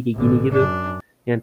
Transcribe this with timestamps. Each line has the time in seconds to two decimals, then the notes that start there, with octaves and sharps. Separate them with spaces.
0.14 A1 D3
0.52 F#2 D4